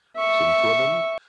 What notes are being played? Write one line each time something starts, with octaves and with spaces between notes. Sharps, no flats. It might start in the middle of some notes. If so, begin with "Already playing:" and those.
E5 C#6